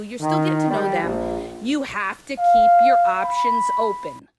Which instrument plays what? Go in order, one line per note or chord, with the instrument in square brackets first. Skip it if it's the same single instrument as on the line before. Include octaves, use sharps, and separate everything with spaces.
[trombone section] D#3
G3
A#1
[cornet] F5
B5